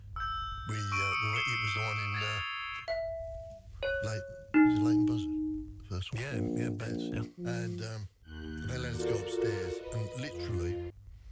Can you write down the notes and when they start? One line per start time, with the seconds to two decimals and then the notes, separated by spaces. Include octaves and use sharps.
0.16 E6 G6
0.92 C#6 E6 D7 D#7
1.12 D#6 C#7
1.33 C7 C#7 E7 G7
1.68 G7
2.14 G#6 A6 F7
2.88 E5
3.83 C#5
4.54 D#4
6.31 A#1
6.85 A#1
7.37 F3
8.21 D#2 F#6 G6
8.89 F4 F#4 A4 A#4 D5
9.74 B4 D#5
10.27 F2 F4